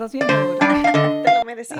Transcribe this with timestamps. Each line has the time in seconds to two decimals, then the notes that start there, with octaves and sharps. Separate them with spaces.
0.21 D5
0.29 D3 C5
0.61 G3 D4 D5
0.84 F5
0.94 D3 D#5
1.27 F5